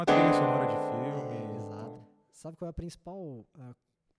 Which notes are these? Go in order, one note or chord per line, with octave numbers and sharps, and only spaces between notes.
D3 G#3 B3 C4 D4